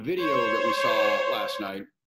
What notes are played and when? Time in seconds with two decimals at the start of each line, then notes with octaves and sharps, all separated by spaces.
0.21 C5 C#5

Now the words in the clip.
video that we saw last night